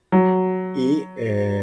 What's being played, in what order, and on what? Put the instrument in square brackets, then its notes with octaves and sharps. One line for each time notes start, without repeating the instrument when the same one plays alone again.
[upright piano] F#3